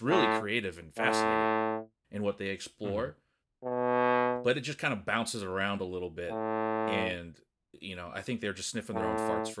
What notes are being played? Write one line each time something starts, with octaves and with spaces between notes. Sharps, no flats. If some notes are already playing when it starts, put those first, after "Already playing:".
A2
A2
B2
A2
A2